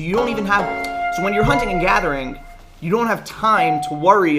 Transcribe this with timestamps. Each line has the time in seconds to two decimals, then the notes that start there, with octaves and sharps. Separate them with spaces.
0.14 G#3 C#4
0.59 F#3 A3 C#4 F5
1.47 B4
3.58 F#5